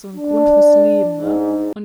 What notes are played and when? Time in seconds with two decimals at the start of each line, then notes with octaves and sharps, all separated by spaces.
0.15 D4
1.20 G#2